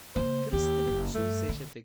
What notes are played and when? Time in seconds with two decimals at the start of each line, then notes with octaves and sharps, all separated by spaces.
0.16 C#3 A#3 C5
0.53 D#2 G4
0.87 F#1
1.15 G2 A3
1.49 D3